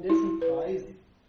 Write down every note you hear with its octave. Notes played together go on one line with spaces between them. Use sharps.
E4
B4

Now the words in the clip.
dessen Preisen